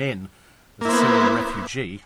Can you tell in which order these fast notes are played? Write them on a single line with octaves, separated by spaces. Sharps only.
A#3 E4 C5 B3